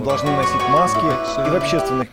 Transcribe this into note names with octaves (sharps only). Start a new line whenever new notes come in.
B4 D5 B5
F#4 C#5 C#6
B4 C#5 C#6
F#4 C#5 C#6
D5
E4
B4
E4
B4 D5 D6
E4
G4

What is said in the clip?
должны носить маски и в общественных